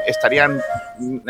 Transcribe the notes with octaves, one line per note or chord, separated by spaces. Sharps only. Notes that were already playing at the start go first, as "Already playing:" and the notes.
Already playing: D#5
D#5
C#5
D#5
F5